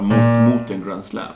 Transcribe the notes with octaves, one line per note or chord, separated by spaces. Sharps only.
A#2